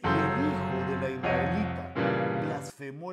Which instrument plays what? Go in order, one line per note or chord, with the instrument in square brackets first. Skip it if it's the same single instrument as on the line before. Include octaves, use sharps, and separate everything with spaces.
[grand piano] G1 F#2 C#3 A4 C6 G6
C2 F2 C#5 D#5 F#5 D#7
G2 A#2 C#3 E3 G3